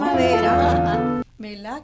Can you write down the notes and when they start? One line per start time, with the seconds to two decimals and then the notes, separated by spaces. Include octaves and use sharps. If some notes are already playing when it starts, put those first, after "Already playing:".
0.05 F4
0.13 F2 E4
0.23 F4
0.33 E3 A4
0.43 F4
0.53 E2
0.73 D3
0.92 B3 A4